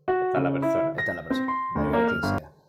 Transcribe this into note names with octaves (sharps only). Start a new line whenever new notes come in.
F#4
C#3
E4
A#6
C4
C6
D2
A#3
F6
G1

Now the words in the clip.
está la persona. Esta es la persona, da igual Obviamente. quien sea.